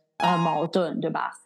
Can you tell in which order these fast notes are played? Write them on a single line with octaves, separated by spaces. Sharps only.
G#5 A#5 C6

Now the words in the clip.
呃矛盾，对吧？